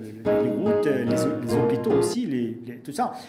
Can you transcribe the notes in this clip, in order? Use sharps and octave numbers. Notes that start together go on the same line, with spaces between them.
C#3 G#3 D#4 G#4
G#3 D#4 G#4
A#2 F#3 B3 D#4 A#4
B2 A#3 F4
A#2 F3 B3 F4 G#4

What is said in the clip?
les, routes, les, les, hôpitaux aussi, les, tout ça.